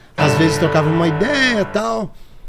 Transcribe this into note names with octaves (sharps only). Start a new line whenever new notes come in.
G1 G2 D3 A4 E7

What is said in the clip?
às vezes trocava uma ideia tal.